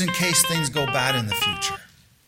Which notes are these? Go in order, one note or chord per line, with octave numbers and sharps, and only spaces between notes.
C5
A#4
C5
C5
A#4
A#4
G4
A#4
G#4
A#4
G#4
G4